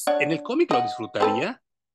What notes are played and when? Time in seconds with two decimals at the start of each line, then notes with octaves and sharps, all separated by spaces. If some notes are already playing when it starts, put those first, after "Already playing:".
0.07 D4 C#5 F#5
0.71 D#5 F#5
1.20 C4 A4 B4